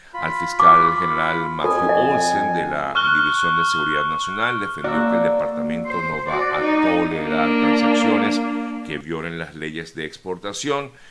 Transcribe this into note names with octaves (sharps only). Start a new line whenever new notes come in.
F4 B5
D6
F2 A4 G#5
D#5
C#6 F6 F#6 G7
G3 A#3 C4 F#4 A4 D5 E6
C5
F#4 D5
D#4
A#3 D4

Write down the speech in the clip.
al fiscal general Matthew Olsen de la División de Seguridad Nacional defendió que el departamento no va a tolerar transacciones que violen las leyes de exportación